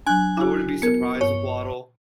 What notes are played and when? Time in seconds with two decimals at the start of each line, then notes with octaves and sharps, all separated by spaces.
0.07 F#3 D4 G#5 F#6
0.37 E4 F#4
0.82 B3 A#4 C#7
1.21 G2 C#5